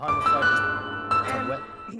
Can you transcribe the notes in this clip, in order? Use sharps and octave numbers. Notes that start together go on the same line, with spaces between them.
D6
E6
F#6
E6